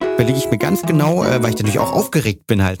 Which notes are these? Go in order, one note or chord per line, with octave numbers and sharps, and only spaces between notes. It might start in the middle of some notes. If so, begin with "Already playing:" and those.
E4 F#4 G#4
F4
E3 F3
A3 D#4 F#4 B4
G2 B2
B2 C4 C#5 A#5